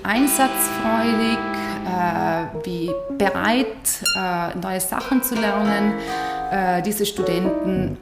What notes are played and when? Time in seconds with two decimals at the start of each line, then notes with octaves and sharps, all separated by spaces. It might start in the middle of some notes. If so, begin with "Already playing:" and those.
0.16 G#2 E4 G4 B4
2.37 A5
2.55 A#4
2.88 C#5
3.10 C#4
3.26 C#5
3.41 D#4
3.60 A4
4.06 F6
5.00 C4 A#4 B4
5.35 A3 A#3 G4 A#4
5.65 E3 C#4 E4
6.07 F4 G4 G#4 F#5
7.18 F#4 A4 C#5
7.45 D#4 E4 D5
7.76 G1